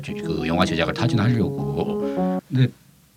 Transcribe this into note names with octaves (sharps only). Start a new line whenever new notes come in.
G#3
E3
B3
E3
D#4
A#4
E3
C#3
C#3
C#3
G#3
G#3
G#3
C#4
F#3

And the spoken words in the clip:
저- 그 영화 제작을 타진하려고. 근데